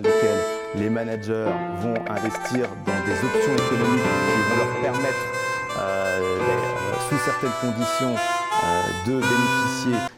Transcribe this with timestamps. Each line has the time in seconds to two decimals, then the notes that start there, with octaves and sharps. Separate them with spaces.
0.04 A3 E4 A4
1.46 F3 F4
2.16 G4
2.29 A4
2.40 G4
2.87 G3 G4 C5
3.05 C5
3.10 A3 A4
3.22 B4
3.34 A3 A4
3.40 C5
3.57 C3 C4 D5
3.70 C5
3.81 A2 A3 B4
3.97 C5
4.04 G2 G3
4.27 A2 A3
4.51 B2 B3
4.75 B2 B3
4.94 B4
4.98 C5
5.33 C5
5.69 D5
5.87 C5
6.04 C5
6.22 D5
6.39 B2 B3 C5
6.57 C5
6.75 B4
6.92 G4
7.10 D4
7.45 E4
7.81 E4
8.16 F4
8.52 A4
9.21 C3 C4 B4
9.92 F4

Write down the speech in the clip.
lesquels les managers vont investir dans des options économiques qui vont leur permettre, euh, ben, euh, sous certaines conditions, euh, de bénéficier